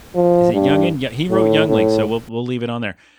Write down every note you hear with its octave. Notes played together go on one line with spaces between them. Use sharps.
F3
G2
A2
A2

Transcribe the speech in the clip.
Is it youngin? Yeah, he wrote youngling, so we'll we'll leave it on there.